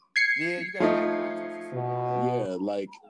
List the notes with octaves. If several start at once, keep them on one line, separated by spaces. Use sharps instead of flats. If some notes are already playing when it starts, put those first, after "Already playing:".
G#6 C7 C#7
F3 A3 D#4
B2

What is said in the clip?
yeah, you gotta add context and stuff like that. Yeah, like,